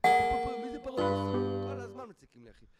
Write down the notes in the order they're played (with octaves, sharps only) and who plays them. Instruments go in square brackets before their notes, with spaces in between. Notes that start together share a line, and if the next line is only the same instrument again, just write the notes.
[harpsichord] A#3 D6 [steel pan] G#4 G#5 [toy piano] F#5
[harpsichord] G2 [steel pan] F4 B4
[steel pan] B3 G4